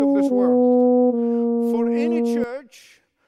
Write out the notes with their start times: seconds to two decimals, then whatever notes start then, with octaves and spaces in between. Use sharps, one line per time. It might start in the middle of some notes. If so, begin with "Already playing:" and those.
Already playing: C#4
0.29 B3
1.12 A#3